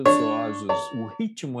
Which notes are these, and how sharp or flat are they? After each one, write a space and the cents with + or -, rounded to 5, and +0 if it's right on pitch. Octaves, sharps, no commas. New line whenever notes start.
D4 +0 C#5 +0
C#5 +45 A5 +45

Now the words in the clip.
ansiosos, o ritmo